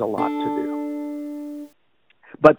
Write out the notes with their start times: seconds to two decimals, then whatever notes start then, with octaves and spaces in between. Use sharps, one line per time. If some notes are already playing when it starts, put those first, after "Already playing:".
0.18 D4 A4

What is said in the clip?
a lot to do. But